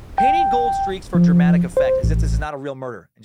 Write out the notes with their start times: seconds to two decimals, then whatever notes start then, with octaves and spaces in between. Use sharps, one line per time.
0.18 G5
1.15 F3
1.77 C5
2.04 A1